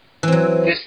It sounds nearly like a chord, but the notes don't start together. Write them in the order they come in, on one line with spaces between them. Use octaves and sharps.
E3 C4 F#3